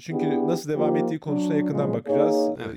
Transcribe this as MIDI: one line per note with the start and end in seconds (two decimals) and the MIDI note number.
0.11 0.55 59
0.11 0.55 62
0.11 0.55 64
0.11 0.55 67
0.11 0.55 68
0.75 1.08 53
0.75 1.08 58
0.75 1.08 63
0.75 1.08 65
0.75 1.08 67
1.26 1.69 54
1.26 1.69 62
1.72 1.95 46
1.72 1.95 49
1.72 1.95 53
1.72 1.95 54
1.72 1.95 56
2.07 2.50 58
2.07 2.50 63
2.07 2.50 68
2.07 2.50 73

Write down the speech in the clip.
Çünkü nasıl devam ettiği konusuna yakından bakacağız. Ee, evet.